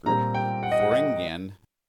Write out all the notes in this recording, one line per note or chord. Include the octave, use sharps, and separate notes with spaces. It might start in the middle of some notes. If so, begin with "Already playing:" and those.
A#2 G3 C4 A#5
G5
F#5
D#5
F#5
D#5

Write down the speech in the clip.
group Foreningen